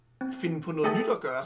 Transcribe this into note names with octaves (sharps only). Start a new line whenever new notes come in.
C4
A3 G#4 A4 G5 A6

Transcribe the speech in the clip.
finde på noget nyt at gøre.